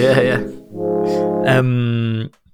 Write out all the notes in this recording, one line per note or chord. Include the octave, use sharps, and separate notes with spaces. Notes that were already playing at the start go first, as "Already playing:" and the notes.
Already playing: C2 C3 E3 G#3
G#2 F3 G#3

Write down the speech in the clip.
Yeah, yeah. Um,